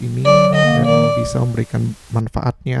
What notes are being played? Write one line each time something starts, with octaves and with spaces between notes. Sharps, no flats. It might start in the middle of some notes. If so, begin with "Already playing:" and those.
F#3 D5
D3
D#5
A#3
D#3 D5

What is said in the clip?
ini dan bisa memberikan manfaatnya